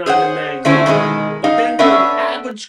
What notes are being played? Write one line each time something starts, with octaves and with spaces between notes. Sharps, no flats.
G#4 C5 C#5 F#5
D3 A3 C#4 E4 C5
B2 D#3 F#3 G#3
D#4 F5
B3 C#4 D4 A4 E5